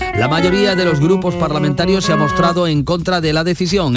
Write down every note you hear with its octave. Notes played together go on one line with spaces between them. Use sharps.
F#4
F4
D4
C#4 A4
B3 B4
F3
F#3
F3
F#3
F#3
G#3 C#5
F#3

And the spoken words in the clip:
La mayoría de los grupos parlamentarios se ha mostrado en contra de la decisión.